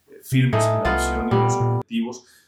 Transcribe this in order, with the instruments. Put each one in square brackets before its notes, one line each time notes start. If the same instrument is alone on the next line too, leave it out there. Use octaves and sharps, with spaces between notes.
[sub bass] C3
[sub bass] A2 [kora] A3 D#4 G#4
[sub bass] C2 [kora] B3 F4
[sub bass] A#2 [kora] G3
[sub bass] A#2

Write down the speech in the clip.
firmes en la visión y en los objetivos.